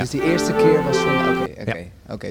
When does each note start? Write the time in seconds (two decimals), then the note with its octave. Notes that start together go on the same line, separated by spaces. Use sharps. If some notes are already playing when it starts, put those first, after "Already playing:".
0.17 D3 A3 D4 G4
0.54 F3 C4 A4
0.91 F3 C4 G4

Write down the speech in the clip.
dus die eerste keer was zonder... Oké, oké, oké.